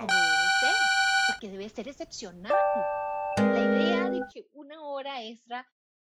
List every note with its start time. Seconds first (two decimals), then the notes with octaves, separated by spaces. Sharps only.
0.09 G5 F#6
2.50 D5 G5 A5
3.37 G#3 C4 A#4 B4